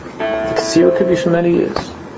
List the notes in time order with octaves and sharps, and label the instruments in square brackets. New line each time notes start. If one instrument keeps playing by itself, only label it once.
[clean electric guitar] E4 A4
[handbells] C5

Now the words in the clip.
The kasira could be for many years